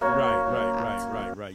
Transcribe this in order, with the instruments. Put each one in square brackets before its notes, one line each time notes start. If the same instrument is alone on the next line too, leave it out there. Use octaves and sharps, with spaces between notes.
[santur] A#3 F#4 C#5